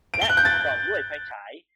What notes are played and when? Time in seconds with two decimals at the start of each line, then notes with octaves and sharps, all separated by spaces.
0.14 D7
0.21 G7
0.29 F#6
0.37 G6
0.45 A6